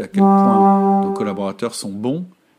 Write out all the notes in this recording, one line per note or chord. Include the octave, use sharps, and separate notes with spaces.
G3